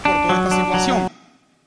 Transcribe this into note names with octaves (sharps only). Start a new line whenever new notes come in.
D4
F#3
D4
F#3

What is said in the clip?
por toda esta situación.